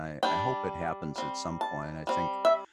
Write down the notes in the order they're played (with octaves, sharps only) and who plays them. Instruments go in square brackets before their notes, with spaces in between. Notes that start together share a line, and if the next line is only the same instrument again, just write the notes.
[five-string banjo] G3 D4 G5
G3 C4
A5
G3 C4
E5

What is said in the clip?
I, I hope it happens at some point. I think